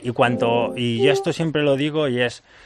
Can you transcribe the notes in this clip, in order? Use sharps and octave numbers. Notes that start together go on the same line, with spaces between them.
B2 F#3 A3 C4
G4